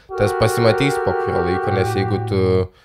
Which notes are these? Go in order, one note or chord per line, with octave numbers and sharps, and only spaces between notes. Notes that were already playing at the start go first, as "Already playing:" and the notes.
F#4 G4 A4 A#4 F6
A2